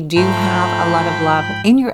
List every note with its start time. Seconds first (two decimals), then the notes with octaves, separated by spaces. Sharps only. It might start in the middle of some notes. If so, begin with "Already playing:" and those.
0.16 G#2 F3 A3 G5 A#5 B5